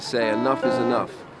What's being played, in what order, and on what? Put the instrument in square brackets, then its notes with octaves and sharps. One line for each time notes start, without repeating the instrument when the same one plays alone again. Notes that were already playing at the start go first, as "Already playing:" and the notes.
[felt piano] D4 [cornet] E4
[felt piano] A#1 B2 [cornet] C4 [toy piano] C5